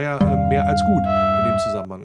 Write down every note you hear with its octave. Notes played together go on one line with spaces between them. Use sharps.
E2 G2 D#3 G3 F5
E5